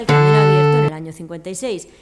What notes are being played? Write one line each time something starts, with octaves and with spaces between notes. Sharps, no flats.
D3 A4